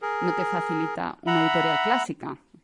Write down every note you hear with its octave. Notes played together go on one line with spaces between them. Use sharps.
G#4 A#4
E5 F#5 A#5 B5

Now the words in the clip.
no te facilita una editorial clásica.